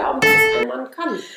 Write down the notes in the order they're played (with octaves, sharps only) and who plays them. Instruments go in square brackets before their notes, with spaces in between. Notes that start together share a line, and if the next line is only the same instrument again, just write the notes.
[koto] A4